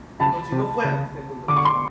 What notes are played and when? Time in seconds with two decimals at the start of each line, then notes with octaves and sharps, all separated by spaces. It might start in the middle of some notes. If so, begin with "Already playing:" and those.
0.20 C#3 A5 B5
0.52 C3
0.84 C#3
1.48 D3 D6
1.56 C#6
1.65 C6